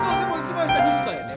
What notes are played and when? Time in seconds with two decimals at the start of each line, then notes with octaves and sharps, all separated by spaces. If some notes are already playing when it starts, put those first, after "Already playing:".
Already playing: C3 A#3 G4 A#5
0.11 G5
0.31 C3 G3 C4
0.69 G5
0.79 F5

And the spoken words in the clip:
そうでも一番下西川やね。